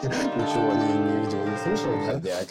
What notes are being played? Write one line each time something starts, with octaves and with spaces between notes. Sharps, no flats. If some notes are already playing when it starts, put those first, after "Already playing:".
Already playing: A#3 D#4 G4
G3 F4
D3
A4
D4 G4
A3 A4
G4
C3 F4
F3
F3 G4
A2 A#4
C5
D3 A#4
F2 A4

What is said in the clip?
ничего о ней не видел и не слышал. Да?